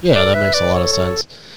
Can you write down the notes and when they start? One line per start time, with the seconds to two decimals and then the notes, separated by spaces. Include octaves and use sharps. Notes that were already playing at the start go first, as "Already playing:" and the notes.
0.16 A4 D5
0.34 B4 E5
0.54 B4 D5
0.74 A4 C#5
0.92 C#5